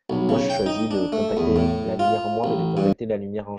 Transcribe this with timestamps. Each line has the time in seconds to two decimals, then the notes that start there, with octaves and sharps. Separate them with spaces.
0.10 B1
0.29 C#3
0.50 G5
0.66 D#4
0.91 D4
1.12 A3
1.37 E2
1.56 A2
1.99 F4
2.44 A1
2.77 G2